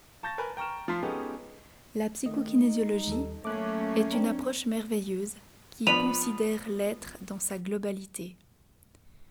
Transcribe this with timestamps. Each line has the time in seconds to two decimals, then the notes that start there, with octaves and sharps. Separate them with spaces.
0.23 A5 C#6 G6 A6 A#6
0.38 A#4 B4 G#5 B5
0.57 G5 A#5 C#6 F6 E7
0.88 F3 F4 A5 C6 B6
1.03 G#3 B3 C#4 D#4 G4 A4
2.26 D#3 A3 D#5
2.61 D#4
3.08 D#2 G3 A4
3.45 F#3 A3 A#3 C#4 D6 F#6
4.12 C4 D4 A#4
5.87 F3 B3 D4 B5 D#7 F7